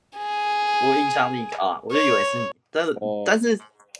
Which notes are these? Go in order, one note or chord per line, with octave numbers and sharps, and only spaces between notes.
G#4
C#5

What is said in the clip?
我印象那个啊，我就以为是你，但是、哦、但是